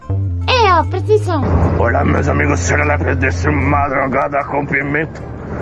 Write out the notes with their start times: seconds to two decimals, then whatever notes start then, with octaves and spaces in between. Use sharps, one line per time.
0.09 G2
0.28 F2
0.87 G2
1.06 G#2
1.26 G2
1.46 F2